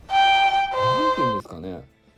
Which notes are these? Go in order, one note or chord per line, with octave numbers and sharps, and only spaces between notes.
G5
C5